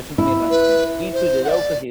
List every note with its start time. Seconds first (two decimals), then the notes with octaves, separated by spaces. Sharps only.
0.18 E4
0.50 B4
1.13 C5
1.44 F#5
1.49 D5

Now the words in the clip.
eso es mi ranking. El Quito, el de Yaucas y